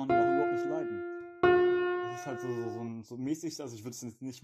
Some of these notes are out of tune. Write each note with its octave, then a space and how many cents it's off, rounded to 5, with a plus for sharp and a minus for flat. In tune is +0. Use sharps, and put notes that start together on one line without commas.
F4 -5
F4 +40